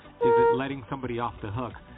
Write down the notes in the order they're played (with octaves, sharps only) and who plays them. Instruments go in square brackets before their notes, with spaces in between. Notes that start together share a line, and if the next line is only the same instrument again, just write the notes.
[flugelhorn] A#4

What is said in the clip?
is it letting somebody off the hook,